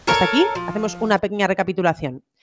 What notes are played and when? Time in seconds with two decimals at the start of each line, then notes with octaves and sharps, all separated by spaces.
0.07 A4 A#4 C#5
0.55 F3